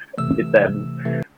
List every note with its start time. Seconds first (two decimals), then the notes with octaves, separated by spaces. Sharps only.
0.18 C3 E3 A3 E6
1.05 C3 E3 A3